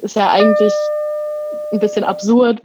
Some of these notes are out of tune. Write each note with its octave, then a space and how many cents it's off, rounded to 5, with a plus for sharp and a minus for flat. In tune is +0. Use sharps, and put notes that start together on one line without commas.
D5 +40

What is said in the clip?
ist ja eigentlich ein bisschen absurd,